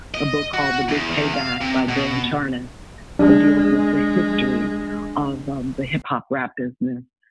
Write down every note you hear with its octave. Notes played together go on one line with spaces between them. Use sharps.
D#5
F#4
E2
E2
F5
C3
B2
G#3 D4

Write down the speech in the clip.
a book called The Big Payback by Dan Charnas. It deals with the history of um, the hip hop rap business.